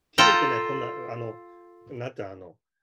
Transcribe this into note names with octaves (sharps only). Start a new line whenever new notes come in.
F4 A4 G5 A#5